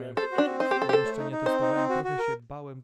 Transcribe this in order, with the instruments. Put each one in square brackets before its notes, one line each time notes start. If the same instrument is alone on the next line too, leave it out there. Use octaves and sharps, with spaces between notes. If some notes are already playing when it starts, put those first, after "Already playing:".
[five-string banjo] A4 [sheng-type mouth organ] C5
[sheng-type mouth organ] F#4
[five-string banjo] D4
[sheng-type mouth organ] C4
[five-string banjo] D#4 [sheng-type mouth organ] C5
[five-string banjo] G4
[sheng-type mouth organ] C4
[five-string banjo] A4
[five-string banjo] G4 [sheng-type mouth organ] C5
[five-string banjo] A4
[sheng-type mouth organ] A3
D#4
D#4
[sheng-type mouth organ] C4 [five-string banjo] C5
[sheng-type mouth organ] D#4
C4
F#4
F#4
A#4